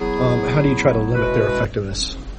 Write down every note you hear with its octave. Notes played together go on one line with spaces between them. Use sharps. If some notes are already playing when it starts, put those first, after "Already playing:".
Already playing: F#3 B3 E4 G#4
B2 G#3 E4 F#4 B4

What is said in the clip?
Um, how do you try to limit their effectiveness